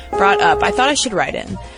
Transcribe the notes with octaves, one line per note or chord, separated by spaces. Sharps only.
G#4